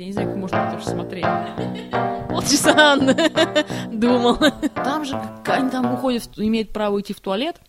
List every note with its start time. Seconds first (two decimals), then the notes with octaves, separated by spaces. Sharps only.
0.17 A#1
0.53 A2 F3 G#3 C4
0.87 A#1
1.23 A2 F3 G#3 C4
1.58 B1
1.93 B2 G3 A#3
2.30 B1
2.64 B2 G3 A#3
3.00 B1
3.35 A#2 G3 C4 E4
3.70 B1
4.06 A#2 G3 C4 E4
4.42 A2
4.76 F3 G#3 B3 D4
5.13 A2
5.47 F3 G#3 B3 D4
5.84 B2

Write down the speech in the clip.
Я не знаю, как можно было вообще смотреть. Полчаса думал. Там же они там уходят, имеют право идти в туалет.